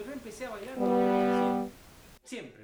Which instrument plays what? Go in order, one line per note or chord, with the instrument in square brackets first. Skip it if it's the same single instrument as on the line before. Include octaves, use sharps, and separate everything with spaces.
[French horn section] G3 B3